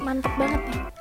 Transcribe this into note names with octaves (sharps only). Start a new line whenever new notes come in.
E3 A#3 G4 C#6
F#3 A3 E4 G4 F5
G4
G3 G#3 C4 F4 F#4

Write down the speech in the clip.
Mantep banget nih.